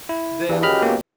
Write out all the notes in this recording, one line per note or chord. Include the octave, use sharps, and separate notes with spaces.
E4
E2 G2 E3
C#2 F#2 G4 D#5 B5 F6
A#3 B3